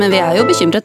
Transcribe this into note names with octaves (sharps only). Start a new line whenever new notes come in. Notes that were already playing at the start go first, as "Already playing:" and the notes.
Already playing: A2
F3 C4 F4 F5
A2 E5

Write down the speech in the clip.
Men vi er jo bekymret.